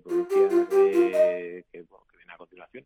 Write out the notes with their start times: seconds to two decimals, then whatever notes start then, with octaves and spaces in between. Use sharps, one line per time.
0.09 F4
0.30 G4
0.50 F4
0.71 G4
0.93 F4
1.13 D#5